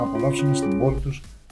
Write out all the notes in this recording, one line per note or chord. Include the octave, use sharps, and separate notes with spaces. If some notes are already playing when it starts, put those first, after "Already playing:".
Already playing: C#4 C6
F4
C#4
G#4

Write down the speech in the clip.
απολαύσουν στην πόλη τους